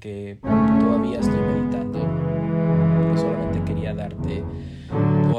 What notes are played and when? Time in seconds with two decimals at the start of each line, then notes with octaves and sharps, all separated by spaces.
0.45 G#1 F#2 C#3 A3 C#4
1.19 G#1 F#2 C#3 G#3 B3
1.93 F#1 F#2 C#3 E3 G#3
2.67 F#1 F#2 C#3
3.42 F#1 E2 C#3
4.16 F#1 E2 C#3
4.90 A1 A2 D3 F#3